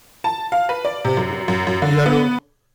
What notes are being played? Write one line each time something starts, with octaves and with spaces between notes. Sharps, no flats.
A5
F5
B4
D5
C3
F#2
F#2
F#2
D3
B3